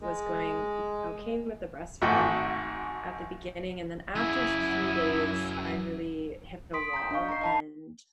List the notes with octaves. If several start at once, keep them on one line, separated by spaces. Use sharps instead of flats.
G#3
G#1 G#2 A3 F#4 G5
F#2 E4 G#4
C6 D#6 B6 D7
A#5 G6
D4 D#5 F5 C#6
A#5 C7
D#5 A5 B5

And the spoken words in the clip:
was going okay with the breastfeeding at the beginning. And then after three days i really hit a wall and